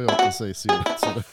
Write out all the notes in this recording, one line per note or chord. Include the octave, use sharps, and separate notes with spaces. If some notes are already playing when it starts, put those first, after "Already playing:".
E4
F#4
G#4
E4
D#4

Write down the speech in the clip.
jag precis gjort så det,